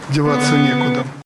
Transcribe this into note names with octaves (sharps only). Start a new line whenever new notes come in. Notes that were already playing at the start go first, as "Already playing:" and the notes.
B3